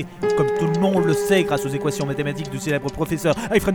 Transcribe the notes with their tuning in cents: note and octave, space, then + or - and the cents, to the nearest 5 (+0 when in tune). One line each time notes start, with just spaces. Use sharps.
G#4 +15
G#4 -25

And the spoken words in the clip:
Et comme tout le monde le sait grâce aux équations mathématiques du célèbre professeur Eifren